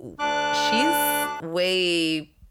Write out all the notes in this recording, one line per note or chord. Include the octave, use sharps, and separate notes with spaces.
D2 D4 D6 F#6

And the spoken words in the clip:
she's way